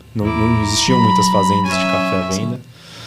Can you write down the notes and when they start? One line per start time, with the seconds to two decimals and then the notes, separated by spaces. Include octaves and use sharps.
0.23 E2 E4 A#5 D6
0.88 F#3 B5
1.65 C#4 E5 G#5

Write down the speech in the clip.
não, não existiam muitas fazendas de café à venda.